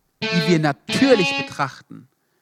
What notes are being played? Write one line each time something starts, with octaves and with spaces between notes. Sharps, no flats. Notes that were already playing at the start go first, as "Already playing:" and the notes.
A3
A3
B3
C#4